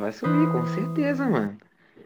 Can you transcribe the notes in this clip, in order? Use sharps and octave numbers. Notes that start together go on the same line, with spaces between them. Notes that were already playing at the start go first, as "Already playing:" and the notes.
E3 B4 C5 D#6